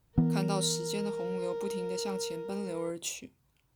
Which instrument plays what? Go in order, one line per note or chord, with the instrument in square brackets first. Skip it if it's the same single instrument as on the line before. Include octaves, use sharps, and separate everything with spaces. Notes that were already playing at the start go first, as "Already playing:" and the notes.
[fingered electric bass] E3 B3 [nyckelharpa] A#4